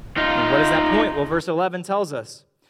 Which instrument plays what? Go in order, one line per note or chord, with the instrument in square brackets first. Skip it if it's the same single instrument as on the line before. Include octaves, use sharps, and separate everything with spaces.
[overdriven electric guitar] D#4 F4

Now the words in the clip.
And what is that point? Well, verse 11 tells us